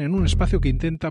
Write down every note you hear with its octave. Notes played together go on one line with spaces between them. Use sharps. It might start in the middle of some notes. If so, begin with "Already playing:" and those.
E1 G3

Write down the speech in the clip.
en un espacio que intenta